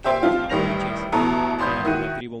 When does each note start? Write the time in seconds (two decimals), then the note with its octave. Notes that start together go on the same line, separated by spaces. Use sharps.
0.04 G4 C5 E5 G5 C6
0.22 F3 C4 F4 C7
0.50 A1 A2 D#3 G3 A#6 F7
1.12 A1 B2 B3 E4 A4 A#5
1.58 G#1 E2 B5 C6 D#6 G6
1.85 D#3 E4 F#4 D#7